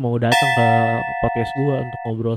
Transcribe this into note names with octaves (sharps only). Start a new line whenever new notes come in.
F5 F#5 A#5 A6 B6 E7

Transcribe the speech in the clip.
mau datang ke podcast gua untuk ngobrol